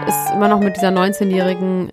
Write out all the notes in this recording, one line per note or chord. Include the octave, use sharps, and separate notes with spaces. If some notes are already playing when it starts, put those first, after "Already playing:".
Already playing: D3 G3
G#5
G5
F5
D#5
F5
D5
A#4
F4
G4
G#4